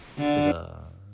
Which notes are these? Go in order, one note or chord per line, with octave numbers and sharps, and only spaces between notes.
D3